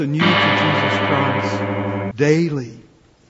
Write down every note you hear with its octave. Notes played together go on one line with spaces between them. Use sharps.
G#2 G3